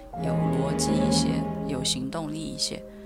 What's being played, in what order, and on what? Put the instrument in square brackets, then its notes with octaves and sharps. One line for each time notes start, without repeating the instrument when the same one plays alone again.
[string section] D#2 E3 G#3 C#4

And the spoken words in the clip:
有逻辑一些，有行动力一些。